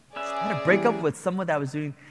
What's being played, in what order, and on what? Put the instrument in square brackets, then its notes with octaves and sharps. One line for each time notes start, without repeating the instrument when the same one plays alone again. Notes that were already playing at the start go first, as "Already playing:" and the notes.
[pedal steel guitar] C#4 B4 E5 [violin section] G#4 D5
[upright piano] E3 G3